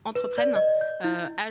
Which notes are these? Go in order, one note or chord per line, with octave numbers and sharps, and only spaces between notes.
B4
D5
D#5
G6
E4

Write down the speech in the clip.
entreprennent euh, à